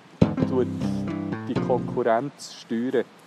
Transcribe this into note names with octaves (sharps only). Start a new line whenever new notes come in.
E2 G#2 D3
G2 E3 C4
C2 G2
G2 E3
A2
A#1 C3 F3